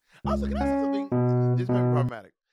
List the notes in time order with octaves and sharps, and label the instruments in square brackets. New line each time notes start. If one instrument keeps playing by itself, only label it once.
[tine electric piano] C#2
C#4
B2
B2